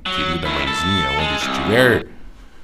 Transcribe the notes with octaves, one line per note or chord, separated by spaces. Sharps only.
F#3
D#3 E4
A4
G#3
C2